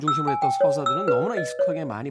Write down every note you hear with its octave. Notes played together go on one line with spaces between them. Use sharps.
E6
G#5
G5
C#5
E6
B4
D#5
C#5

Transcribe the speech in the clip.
중심으로 했던 서사들은 너무나 익숙하게 많이